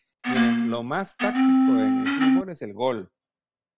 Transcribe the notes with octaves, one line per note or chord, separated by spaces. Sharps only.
B3
A#3
B3
C4
C#4
C4